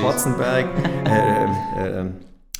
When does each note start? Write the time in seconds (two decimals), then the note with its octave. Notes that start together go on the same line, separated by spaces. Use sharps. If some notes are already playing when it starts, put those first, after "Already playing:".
Already playing: E4 C#6
0.10 B3
0.26 F#3
0.44 F#3
0.60 F3
0.76 C#3
0.94 C#3
1.10 A3 A5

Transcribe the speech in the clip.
nach Schwarzenberg, äh, äh, äh,